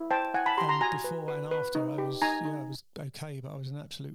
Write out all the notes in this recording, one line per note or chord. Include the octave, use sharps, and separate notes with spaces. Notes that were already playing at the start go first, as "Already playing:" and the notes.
Already playing: E4
C5 G5 A5
E4 F#5 G#5
A5 B5
G4 A#5 C6
A#5 C6
F#4 G#5 A#5
B4
B4
B4
D#4
G4
D#4 G#5 A#5
D#4